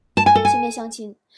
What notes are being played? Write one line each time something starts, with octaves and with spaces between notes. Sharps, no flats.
A5
G#5
A4
G#5